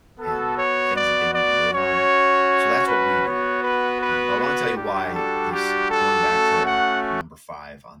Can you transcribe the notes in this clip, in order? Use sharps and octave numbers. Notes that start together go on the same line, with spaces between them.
B3 F#4 A4
C#5
D5
D5
C#4 F#4 C#5
B4
B3 F#4 C#5
B4
B4
B4
G3 D4 F#4 G4
A4
G4
A4
A3 C#4 F#4
F#5